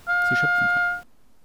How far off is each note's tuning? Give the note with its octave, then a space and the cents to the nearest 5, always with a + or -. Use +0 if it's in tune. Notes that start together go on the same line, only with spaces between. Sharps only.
F5 +25